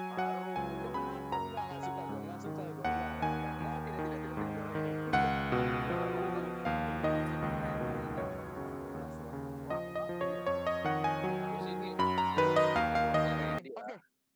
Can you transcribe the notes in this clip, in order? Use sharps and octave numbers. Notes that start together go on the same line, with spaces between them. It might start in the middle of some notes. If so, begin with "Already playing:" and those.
Already playing: F#3 G#5
F#3 F#5
C#2 G#5
C#3 B5
F#2 A#5
G#5
C#3
F#5
G#2
D#3
D#2 F#5
D#3 G#5
D#2
D#3
G#2
D#3
C#2 F#5
B2
F3
F3
D#2 F5
D#3 D#5
C#2
B2
F#2 C#5
C#3
D#2
C#3
F3 D#5
D#5
F3
C#5
F2 C#5
D#5
D#3 F#5
G#5
F#3
F#3
F#2 B5
A#5
D#3 B4
D#5
D#2 F5
F5
D#3 D#5